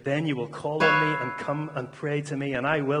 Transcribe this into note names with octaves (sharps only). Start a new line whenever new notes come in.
B4 C#5 E5 F5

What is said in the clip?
Then you will call on me and come and pray to me, and I will